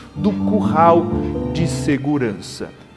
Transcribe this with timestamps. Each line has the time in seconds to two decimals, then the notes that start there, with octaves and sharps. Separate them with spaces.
0.16 G2
0.40 G2
0.64 A2
0.87 F4
1.11 D2
1.35 B3
1.58 C3